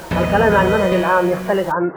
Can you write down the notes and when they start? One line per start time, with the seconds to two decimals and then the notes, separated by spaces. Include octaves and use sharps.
0.11 A#1 E2 F#3 B4 D#5
0.92 F#3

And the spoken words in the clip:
الكلام عن المنهج العام يختلف عن